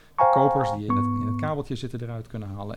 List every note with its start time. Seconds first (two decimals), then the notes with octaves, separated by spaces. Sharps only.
0.19 C5 F5 G5 G#5 A#5 C#6
0.88 G#2 B3 C#6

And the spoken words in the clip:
De kopers die in het, in het kabeltje zitten eruit kunnen halen.